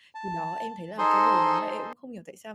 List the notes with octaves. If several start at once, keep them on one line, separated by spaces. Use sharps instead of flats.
A5
D#4 G#4 A4 C5 C6